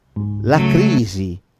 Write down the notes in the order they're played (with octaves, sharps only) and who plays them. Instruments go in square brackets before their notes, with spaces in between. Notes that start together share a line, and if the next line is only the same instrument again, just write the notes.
[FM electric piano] G#2
[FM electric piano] C#3 [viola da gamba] F#3 A3